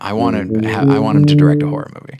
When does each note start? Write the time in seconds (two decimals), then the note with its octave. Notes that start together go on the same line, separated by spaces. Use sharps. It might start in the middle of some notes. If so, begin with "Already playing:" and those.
0.17 F#2
0.49 A2
0.80 C#3
1.11 D3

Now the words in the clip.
I want to have I want him to direct a horror movie.